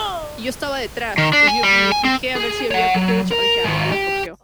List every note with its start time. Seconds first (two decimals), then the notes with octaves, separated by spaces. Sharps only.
1.18 D#3
1.33 D4
1.48 G#5
1.63 G3
1.92 G#5
2.05 C4
2.36 G#4
2.71 C#5 F#5
2.94 F#3
3.31 A#4
3.64 G#2 D#3
3.92 G4